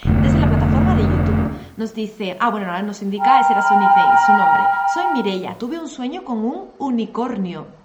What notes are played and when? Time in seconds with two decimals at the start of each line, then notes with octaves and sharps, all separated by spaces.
0.05 F1 D2
3.19 G5 A#5 B5 F6